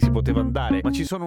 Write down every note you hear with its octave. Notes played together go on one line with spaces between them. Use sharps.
C#2 C3 A#3
C#4
C4
C#4
C#4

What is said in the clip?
si poteva andare. Ma ci sono